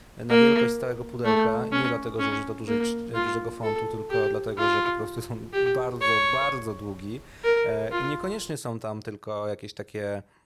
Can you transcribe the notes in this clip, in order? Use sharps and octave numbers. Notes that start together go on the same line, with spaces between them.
A#3
A3
C#4
C#4
A#3
F4
A4
G4
F4
G4
C#5
A#4
F4